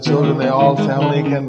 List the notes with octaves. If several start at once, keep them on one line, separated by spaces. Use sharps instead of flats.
B2 D#3 B3
A#2 A#3
B2 B3
A2 A3
G#2 D#3 G#3
D#3
D3 D4
D#3
C#3